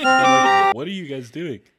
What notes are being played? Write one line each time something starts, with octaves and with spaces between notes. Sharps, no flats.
C4 F6
D6
G4 A#5